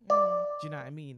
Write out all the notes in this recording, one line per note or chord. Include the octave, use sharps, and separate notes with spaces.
D5